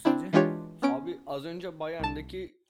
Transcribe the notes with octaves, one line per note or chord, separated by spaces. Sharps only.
C4 D4 E4
E3 G#3 D4 F4 G4 C#5
B3 C#4 D7
C2 A5